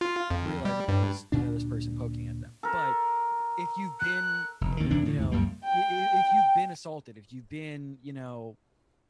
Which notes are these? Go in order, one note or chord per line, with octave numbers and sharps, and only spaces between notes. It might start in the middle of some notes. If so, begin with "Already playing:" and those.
F4
F2
G3
G2
D2 A#2 D4
A4 A#4
F#6
F1 B2
D#2 D#3
E2 C3 E3 D4
A2 D3
D#2 G#2
C#2 F#2 G3 A#3
G5